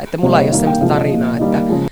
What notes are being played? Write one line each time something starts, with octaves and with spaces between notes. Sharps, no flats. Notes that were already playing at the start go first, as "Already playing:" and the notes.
C3 G3 A#3 C5
D#5
C#5
D#3 G3 A#3 F5
G5
C3 F3 G#3 F5
D#5
A#2 F3 A#3
D#3 G3 A#3 D#5
C#3 F3 G#3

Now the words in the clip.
Että mulla ei ole semmoista tarinaa, että